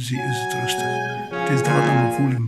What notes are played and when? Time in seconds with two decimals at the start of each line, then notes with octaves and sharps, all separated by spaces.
0.16 F#3 G#5
0.78 B2 G#3 G6
1.31 C#3 F3 C#4 G#4
1.63 A#2 G#5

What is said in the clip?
zee is het rustig. Het is daar dat we voeling